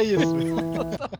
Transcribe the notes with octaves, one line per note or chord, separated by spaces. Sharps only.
E3